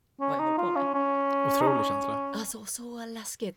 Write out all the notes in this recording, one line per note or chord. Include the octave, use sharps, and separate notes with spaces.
C#4
D#4
F4
C#4
C#4
D#4
C#4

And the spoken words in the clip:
vad jag håller på med. Otrolig känsla. Alltså så läskigt.